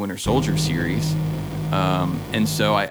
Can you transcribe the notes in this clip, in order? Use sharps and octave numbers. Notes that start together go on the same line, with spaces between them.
G#1 G2 C3 D#3